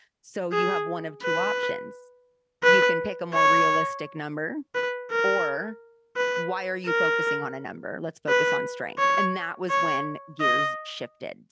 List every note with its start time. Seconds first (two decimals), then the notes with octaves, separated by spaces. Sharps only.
0.53 G#4
1.23 B4
2.64 B4
3.34 C#5
4.75 B4
5.11 A#4
6.17 B4
6.87 A#4
8.29 B4
8.98 C#5
9.70 C#5
10.40 D#5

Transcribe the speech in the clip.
So you have one of two options. You can pick a more realistic number, or why are you focusing on a number? Let's focus on strength. And that was when gears shifted.